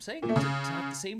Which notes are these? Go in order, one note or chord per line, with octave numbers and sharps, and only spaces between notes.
A#2
A3
C#3